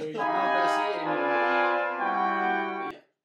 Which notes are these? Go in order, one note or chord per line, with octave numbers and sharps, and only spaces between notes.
D#4 G4 G#4 F5 G#5 B5
C4 F4 B4 D5 G#5 A5
G3 E4 F#4 F#5 G5